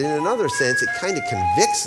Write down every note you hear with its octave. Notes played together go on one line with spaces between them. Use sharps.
G#5
B5
G#6
F5
G#5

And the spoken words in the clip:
in another sense, it kind of convicts